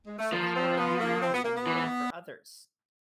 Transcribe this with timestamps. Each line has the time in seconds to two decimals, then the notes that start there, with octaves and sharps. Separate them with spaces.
0.06 G#3
0.19 A3
0.33 F3 A#3
0.55 C4
0.77 B3
1.00 A#3
1.22 C4
1.33 B3
1.44 A#3
1.56 B3
1.67 E3